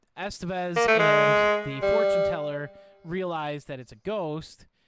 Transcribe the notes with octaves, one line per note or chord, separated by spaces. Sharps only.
A#3
A3
G#3
G3